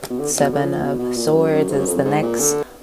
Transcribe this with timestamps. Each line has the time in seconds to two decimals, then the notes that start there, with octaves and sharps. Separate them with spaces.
0.10 B2
0.20 D3
0.39 B2
0.52 D3
0.64 F3
0.82 B2
0.99 B2
1.16 A#2
1.34 F#2
1.51 F#2
1.70 G#2
1.77 F#2
1.87 F2
1.96 F#2
2.05 G#2
2.22 A#2
2.40 D3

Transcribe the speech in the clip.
Seven of Swords is the next